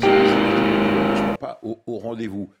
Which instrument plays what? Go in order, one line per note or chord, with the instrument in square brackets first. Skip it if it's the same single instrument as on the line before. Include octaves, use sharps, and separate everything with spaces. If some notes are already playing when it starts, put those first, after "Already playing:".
[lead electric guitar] G#2 A#3 [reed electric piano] D#4 G4